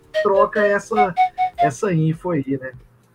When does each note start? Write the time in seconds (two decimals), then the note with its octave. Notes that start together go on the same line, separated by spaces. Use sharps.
0.14 D#5
0.35 C#5
0.56 D#5
0.96 F#5
1.17 F#5
1.38 F#5
1.58 F5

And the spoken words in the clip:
troca essa essa info aí, né?